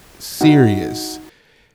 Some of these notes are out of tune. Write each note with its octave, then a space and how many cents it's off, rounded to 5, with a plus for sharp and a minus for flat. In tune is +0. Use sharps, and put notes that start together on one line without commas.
D#4 +15 F#4 +0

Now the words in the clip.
serious,